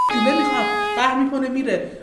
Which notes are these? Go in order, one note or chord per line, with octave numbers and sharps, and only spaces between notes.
G#4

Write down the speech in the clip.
نمی‌خوام. قهر می‌کنه میره.